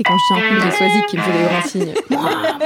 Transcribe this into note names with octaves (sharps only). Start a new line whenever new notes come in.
B5
A3
F#2
G#4
G#2
F3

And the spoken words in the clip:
Et quand je dis en contact... J'ai Swazik qui me fait des grands signes.